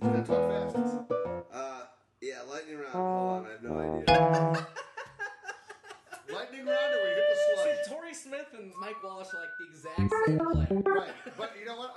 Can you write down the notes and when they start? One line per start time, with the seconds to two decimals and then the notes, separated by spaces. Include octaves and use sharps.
0.01 A2 A#3 B3 F4
0.29 E2 G#3 B4 D#5
0.74 D3 A#3 B3
1.10 E4 B4 D5
1.25 F2
2.94 F#3
3.67 D#2
4.08 D#3 E3 B4 F5 G#5
6.66 D5
9.98 G2
10.12 A4
10.27 D#3
10.40 E4
10.53 D#2
10.71 G3
10.86 G4